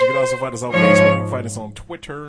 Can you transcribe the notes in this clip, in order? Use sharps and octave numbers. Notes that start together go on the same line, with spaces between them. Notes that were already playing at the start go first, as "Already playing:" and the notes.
Already playing: C5
G#2 F3 C#5